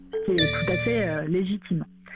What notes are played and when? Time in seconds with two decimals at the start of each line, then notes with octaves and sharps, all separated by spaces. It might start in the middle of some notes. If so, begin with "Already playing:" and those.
0.13 A4
0.38 D#2 A#2 D5 A6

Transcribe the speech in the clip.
ce qui est tout à fait légitime.